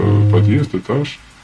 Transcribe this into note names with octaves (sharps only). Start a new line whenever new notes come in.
G#2